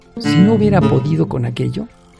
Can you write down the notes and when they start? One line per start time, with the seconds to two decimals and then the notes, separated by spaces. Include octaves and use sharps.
0.17 A#3
0.24 A2 D3 A3
0.39 A2 A3
0.53 C#3
0.62 D2 D3
0.81 A2 C#3 A3
0.91 G3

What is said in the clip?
si no hubiera podido con aquello,